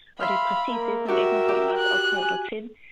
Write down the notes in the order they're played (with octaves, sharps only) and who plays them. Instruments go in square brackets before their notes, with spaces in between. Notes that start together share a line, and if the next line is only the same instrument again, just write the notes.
[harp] E5 C6 F6 [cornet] F5 [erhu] B5
[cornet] A#3
[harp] F#4 G4 [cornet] A#4 [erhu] E5
[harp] G4
[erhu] F#6
[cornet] G#5